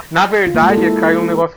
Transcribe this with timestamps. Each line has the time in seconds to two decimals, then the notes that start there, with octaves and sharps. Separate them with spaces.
0.47 F4
0.55 A#3
0.62 G#3
0.70 A4
0.78 E4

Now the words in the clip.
na verdade, caiu um negócio